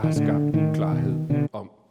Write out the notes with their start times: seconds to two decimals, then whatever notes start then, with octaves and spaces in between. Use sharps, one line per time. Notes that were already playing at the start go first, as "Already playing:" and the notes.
0.03 D#3
0.16 A2 D3
0.53 A2 D#3
0.92 B2
1.30 B2 D3